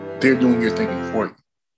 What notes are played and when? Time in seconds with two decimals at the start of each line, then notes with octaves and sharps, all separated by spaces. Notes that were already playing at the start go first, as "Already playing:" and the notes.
Already playing: G2 E3
0.18 A3
0.32 F2 C3 F3 A3
0.86 C4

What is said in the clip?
they're doing your thinking for you.